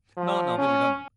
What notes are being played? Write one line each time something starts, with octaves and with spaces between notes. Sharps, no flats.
F3
C#4